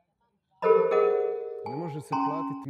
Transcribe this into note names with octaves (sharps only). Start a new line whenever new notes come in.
G4 A4 A#4 C5 D#5 B5
G#4 A#4 C5 D#5 F#5
G#5
C#4 G#5 A#5 C6